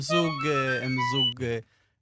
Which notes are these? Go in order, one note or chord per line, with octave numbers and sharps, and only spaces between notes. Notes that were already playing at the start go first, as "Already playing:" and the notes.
D#5
C#6
E6
E6
G6
C#7
B5
F#7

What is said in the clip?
זוג, הם זוג